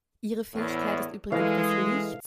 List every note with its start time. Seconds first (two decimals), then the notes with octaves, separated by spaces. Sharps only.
0.54 E2 A2
1.32 E3 G#3 A3 F5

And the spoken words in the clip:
Ihre Fähigkeit ist übrigens das Licht.